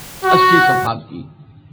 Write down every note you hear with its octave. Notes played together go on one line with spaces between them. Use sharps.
F#4